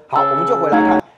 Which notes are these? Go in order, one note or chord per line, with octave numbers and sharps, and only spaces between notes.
C#3 A5 E6
F#3 A3 D#4 G#6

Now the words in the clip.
好，我们就回来看。